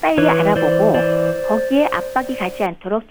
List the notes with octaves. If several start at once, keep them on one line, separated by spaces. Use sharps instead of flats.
E3 B4 C#5
E3 C5 D5
E3 C5 D5